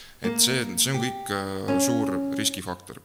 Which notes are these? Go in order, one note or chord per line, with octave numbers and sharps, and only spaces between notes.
A#3
G4
C#4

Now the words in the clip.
et see, see on kõik äh, suur riskifaktor.